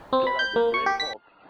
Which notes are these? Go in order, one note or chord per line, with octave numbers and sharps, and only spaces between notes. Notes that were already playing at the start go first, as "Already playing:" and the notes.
C4
B5
G6
A#3
C#6
G4
B6